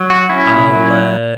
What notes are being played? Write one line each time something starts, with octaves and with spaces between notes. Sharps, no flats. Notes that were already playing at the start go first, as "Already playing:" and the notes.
Already playing: F#3
F#4
C#4 E4
F#3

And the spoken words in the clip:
ale...